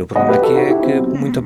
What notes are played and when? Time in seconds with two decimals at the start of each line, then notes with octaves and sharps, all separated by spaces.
0.15 E2 B2 F#3 D#5 F#5
0.29 G4 B4
0.42 F#4 A4
0.55 D#4 F#4
0.69 E4 G4
0.82 C4
0.96 B2 F#3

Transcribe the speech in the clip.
O problema aqui é que muita uhum.